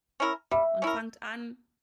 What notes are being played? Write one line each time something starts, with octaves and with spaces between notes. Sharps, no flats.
C#4 E4 A#4
G3 E5
C#4 E4 A#4